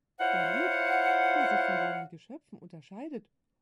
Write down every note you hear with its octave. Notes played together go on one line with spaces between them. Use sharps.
E4 F4 C5 C#5 F5 F#5